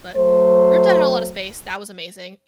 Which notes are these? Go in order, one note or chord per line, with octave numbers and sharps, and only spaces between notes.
F#3 A3 C5